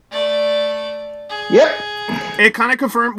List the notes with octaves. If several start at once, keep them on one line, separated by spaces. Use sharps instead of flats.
A3 D5
G#4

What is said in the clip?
Yep. It kind of confirmed.